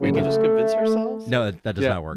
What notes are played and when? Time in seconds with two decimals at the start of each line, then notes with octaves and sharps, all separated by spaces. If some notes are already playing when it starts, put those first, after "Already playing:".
Already playing: C#3 F#3
0.12 A3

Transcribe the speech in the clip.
We It can does- just convince ourselves. No, that, that does Yeah, not work.